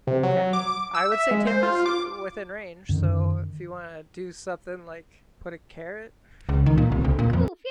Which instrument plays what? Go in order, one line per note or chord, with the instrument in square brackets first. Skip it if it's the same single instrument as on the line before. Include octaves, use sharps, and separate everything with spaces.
[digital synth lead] C3
F#3
D6
E6
E5
G#3
C5
F4
D6
[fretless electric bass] F#2 D3 D#3
[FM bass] C#2
D#3
A#2
C2
D2
A#2
F2